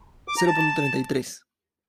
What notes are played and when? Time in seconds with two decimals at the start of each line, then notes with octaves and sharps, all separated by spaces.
0.28 D6
0.37 A#5
0.47 A5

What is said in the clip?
0.33